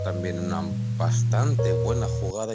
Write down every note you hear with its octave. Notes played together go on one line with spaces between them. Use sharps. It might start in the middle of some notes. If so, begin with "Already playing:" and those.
Already playing: G2 B4 D#5
G3
G3
A#2
A#2
A#2
D#2 A#4 C#5
D#2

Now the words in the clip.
también una bastante buena jugada